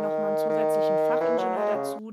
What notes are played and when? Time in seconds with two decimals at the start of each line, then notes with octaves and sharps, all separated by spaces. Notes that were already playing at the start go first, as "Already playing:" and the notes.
Already playing: D#3
0.50 D#3
1.21 E3
1.39 F#3
1.57 G#3
1.75 C#3